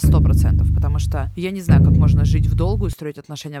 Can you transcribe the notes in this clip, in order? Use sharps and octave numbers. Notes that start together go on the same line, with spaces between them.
G1 D2
A1 F2 C#3 E3